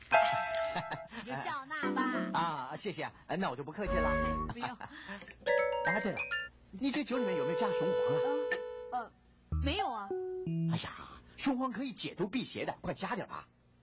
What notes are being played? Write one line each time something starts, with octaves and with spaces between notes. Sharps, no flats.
E5 F5 G#5 A5 G6 D#7
G3 C4 D4 F4 G4 B4
B3 C4 D#4 A#4 B5
F#3 A3 D#4 F4 C5 E5
E4
G1 D#2 C#5 C#6
B4 C#5 D5 A#5 G#6 B6
E6 C#7
A#5
G6 A#6 C7
D7 D#7
F6 A6 F7
A4 B4
D#2
G5
F#4
E3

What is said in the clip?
啊，你就笑纳吧。啊，谢谢，那我就不客气了。不用。啊，对了，你这酒里面有没有加雄黄啊？呃，呃，没有啊。哎呀，雄黄可以解毒辟邪的，快加点吧。